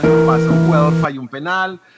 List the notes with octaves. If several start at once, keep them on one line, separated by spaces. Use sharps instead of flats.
E3 A#4
E3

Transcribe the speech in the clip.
Esto pasa. Un jugador falla un penal,